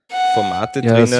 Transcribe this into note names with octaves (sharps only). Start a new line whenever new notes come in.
F#5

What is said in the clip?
Formate ja, drinnen.